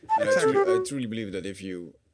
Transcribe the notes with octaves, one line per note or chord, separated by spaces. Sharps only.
A5
D5
C5
A4
G4
F#4